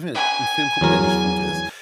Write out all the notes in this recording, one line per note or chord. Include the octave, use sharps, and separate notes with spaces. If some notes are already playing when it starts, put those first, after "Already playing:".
G#5
E2 F#3 A#4